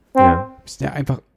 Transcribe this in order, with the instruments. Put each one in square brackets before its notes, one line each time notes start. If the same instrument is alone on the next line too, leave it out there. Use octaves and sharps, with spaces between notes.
[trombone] C4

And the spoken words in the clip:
Ja. müssten ja einfach